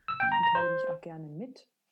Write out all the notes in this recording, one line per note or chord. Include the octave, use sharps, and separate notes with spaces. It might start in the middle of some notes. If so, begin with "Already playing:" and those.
E6
G5
A#5
A#5
C5